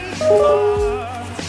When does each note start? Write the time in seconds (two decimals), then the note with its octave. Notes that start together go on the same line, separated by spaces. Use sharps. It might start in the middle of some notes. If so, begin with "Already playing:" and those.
0.21 D#5
0.30 G#4
0.40 D5
0.49 G#4